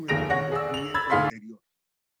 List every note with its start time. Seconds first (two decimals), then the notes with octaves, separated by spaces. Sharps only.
0.08 F1 D#2 G#4 A#6 D7 F7
0.30 C#5 F#5 A#6
0.52 G#4 D5 E6
0.74 F7 F#7
0.94 B5 E6 G#6 A6
1.10 D2 G#2 G#4 F5 C6 B6